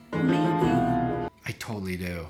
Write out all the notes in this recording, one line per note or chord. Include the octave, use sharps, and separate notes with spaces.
G#2 E3 G#3 A3 D4
F3
F3
C2 B2 E3 B3
G#3 B3 F4 B4 D5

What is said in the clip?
Maybe I totally do.